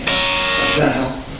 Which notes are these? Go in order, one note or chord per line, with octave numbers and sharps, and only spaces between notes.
A#4 C#5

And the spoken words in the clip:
Yeah. Does that help?